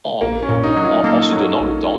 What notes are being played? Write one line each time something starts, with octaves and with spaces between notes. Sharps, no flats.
A#1 A#3
C#4
A#2
D#4
F#3
F4
A#3 A4
F#3
A#1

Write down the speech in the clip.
en, en, se donnant le temps